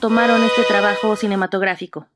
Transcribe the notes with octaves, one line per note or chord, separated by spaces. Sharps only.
B4 D#5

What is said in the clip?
tomaron este trabajo cinematográfico?